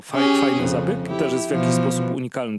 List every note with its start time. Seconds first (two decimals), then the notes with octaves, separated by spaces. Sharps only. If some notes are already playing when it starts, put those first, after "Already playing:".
0.14 C#4 G4 G#4
0.60 F2 C#3
1.07 E4 G4
1.51 B2 E3 F3